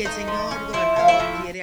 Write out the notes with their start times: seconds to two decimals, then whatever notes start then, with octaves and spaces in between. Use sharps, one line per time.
0.05 A3 D#4 D#5
0.28 F3
0.51 C#4
0.73 F3 E4 E5
0.96 A3 F5
1.08 E4 E5
1.20 F3